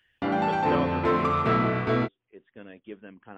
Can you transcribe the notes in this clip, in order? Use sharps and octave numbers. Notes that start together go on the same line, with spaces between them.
A2 E3 G3 D4 F5
G5
A5
G5
F2 D3 A3 C4 A5
F2 D3 A3 C4 C6
D6
B1 B2 A3 E4 E6
B2 A3 E4